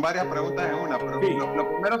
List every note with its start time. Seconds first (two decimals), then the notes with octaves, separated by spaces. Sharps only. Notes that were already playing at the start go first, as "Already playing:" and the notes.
0.20 C#3 A#4
0.59 G#3 B3
1.00 C#3
1.40 G#3 B3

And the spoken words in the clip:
varias preguntas en una, pero lo, primero